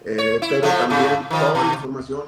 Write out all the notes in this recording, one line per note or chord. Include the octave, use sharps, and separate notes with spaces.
C#5
E4
A2 F3 A3
G#2 C#3 A3
D#3 F3
B2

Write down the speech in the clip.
pero también toda la información,